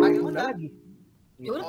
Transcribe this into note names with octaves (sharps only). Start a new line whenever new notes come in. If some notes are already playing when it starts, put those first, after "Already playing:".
Already playing: D4 F4 G#4